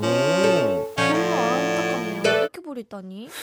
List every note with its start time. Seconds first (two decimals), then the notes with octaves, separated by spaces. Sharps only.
0.03 F3 C#4
0.44 A4
0.98 D3 F3 C#4
1.14 A2
2.24 A3 A4 B4 D5